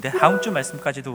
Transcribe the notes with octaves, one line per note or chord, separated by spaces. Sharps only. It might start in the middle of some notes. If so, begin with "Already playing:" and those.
F#4
E5
B4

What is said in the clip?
내 다음 주 말씀까지도